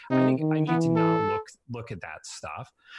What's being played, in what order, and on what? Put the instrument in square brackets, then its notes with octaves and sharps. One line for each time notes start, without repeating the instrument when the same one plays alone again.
[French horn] C3 [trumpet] D#4
[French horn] D#3
[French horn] E3 [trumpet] B3
[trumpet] A4